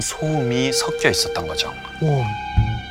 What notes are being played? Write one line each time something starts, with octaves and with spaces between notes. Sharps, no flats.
A#4
G#5
A2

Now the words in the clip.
소음이 섞여 있었던 거죠. 오.